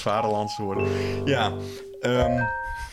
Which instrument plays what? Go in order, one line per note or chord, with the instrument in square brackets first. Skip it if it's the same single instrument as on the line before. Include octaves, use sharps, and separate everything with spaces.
[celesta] G#5
[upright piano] G1 G#4 E7 [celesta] G4
[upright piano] C5 [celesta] C#5 D#5 F5
[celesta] A#5 G6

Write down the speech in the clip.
vaderlands te worden. Ja, ehm,